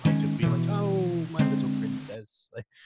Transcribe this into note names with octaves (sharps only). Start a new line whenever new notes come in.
D#3 G#3 C#4
B2 E3
D3 G#3 C4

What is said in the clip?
Like just being like, "Oh, my little princess." Like,